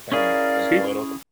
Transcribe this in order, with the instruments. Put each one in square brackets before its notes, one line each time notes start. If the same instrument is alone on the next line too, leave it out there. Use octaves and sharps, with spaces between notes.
[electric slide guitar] C#4 E4 G#4 [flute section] A#4 D5 F5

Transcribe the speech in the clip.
Tan, tan sí, poderosas.